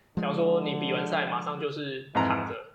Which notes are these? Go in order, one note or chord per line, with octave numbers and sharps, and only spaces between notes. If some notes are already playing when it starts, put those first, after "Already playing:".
D3 F3 G#3
F2 G#2 E3 A#5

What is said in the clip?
假如说你比完赛马上就是躺着，